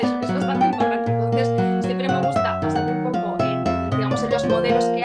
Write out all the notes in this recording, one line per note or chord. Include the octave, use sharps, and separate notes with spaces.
B3 D5
E5
F#3
F5
B3
G5
A5
A#3 G#5
A#2
A#3
F#3
F#3
C#3 F#5
F5
F#2 E5
D#3
F#5
F#3
F3 F5
C3 E5
F2 E5
C3 D#5
D5
D2
C#5
F3
C5
A#3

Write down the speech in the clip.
es, bastante importante. Entonces, siempre me gusta pasarme un poco en, digamos, en los modelos que